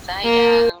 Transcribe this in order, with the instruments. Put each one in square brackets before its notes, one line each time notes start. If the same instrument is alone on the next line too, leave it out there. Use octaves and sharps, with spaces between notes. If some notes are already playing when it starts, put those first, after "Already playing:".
[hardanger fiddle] A#3